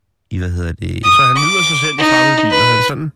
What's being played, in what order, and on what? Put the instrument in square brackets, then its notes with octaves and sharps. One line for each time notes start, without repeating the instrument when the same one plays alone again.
[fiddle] D#6
D6
D#4
B4